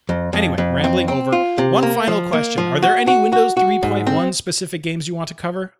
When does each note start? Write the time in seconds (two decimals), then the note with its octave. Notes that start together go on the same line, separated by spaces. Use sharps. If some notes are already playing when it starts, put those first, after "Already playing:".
0.09 F2
0.33 F2
0.58 F2
0.84 C4
1.08 C4
1.32 F4
1.58 C3
1.83 A#3
2.08 F3
2.33 A#3
2.58 F3
2.82 F#4
3.07 F#4
3.32 F#4
3.57 F#4
3.83 G#2
4.07 C4